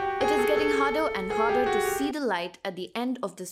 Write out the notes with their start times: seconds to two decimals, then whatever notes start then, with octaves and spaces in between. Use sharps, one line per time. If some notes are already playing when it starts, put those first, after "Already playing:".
Already playing: F#4 G4
0.21 G#4
0.38 A4
0.57 A4
1.30 G#4
1.49 G4
1.66 F#4
1.86 G4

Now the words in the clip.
It is getting harder and harder to see the light at the end of this